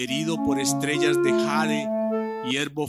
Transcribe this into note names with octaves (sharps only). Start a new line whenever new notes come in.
A3
C#4
C#3
F4
A3
A3
A3
A4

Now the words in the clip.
herido por estrellas de jade, hierbo